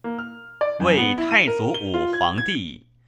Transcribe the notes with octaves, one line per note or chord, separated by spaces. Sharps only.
A#3
F6
D5
F#2
B3
E4
D#7
A#4
G7
F4
G#6
G#6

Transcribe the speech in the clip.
魏太祖武皇帝，